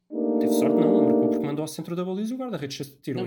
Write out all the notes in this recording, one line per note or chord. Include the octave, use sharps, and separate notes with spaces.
A3 A#3 D4 D#4 G4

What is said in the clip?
Teve sorte não, marcou porque mandou ao centro da baliza e o guarda-redes tirou Não,